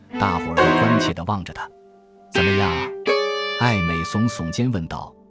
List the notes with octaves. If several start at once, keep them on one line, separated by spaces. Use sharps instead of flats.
B3 A4
E2 D#4 E4 F#4 C5 C#5
C3 G4
G#4 C#5 D5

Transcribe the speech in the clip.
大伙儿都关切地望着他。怎么样？艾美耸耸肩问道